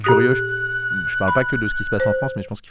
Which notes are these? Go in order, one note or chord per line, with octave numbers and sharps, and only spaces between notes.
A#2 G4 D#6 F#6
B5
C5